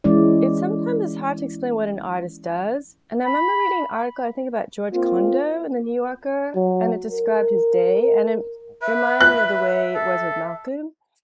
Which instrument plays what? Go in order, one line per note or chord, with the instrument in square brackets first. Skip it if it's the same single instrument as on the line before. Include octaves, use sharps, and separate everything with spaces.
[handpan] E3 G#3 C#4 E4 D5
[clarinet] B5
[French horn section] A#3 C4 F4
[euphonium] F#3
A#4
[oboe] B4 [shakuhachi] E5
[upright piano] F#6
[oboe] A4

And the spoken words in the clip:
it sometimes is hard to explain what an artist does. And I remember reading an article, I think, about George Condo in the New Yorker, and it described his day. And it reminded me of the way it was with Malcolm,